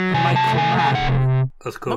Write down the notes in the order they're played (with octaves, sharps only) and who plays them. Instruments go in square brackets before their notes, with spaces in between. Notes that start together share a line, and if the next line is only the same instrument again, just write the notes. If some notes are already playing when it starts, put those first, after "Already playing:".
Already playing: [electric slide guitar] F#3
C3 G#5
A5
A3
G#5
C3 G#5
F#5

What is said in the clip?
Mae Michael Mann, wrth gwrs...